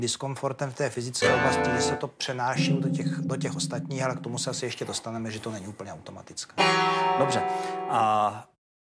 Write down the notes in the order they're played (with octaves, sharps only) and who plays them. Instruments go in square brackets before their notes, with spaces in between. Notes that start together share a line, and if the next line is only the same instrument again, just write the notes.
[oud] F2 D3 B3
[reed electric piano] D3 D#3 F3 C4 C#4
[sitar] E3 F#3 G4